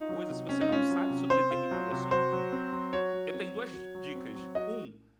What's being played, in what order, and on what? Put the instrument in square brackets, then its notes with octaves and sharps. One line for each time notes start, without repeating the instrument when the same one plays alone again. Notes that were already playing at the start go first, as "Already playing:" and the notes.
Already playing: [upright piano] D#4 [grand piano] F4
[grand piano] F#3
C3
[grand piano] C4 [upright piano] C#4
[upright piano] D#4
[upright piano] C#4 [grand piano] F4
[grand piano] F#3
C3
[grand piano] C4 [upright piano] C5
[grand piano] F4
F#3
C3
[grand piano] F#4 [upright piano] C5
[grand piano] F#3
C4
F#3
[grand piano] F#4 [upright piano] C#5
[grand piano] F#3
C4
F#3
F#4
F#3
C4
F#3
[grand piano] F#4 [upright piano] D#5